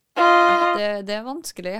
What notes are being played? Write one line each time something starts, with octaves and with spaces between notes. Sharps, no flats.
F4 D#5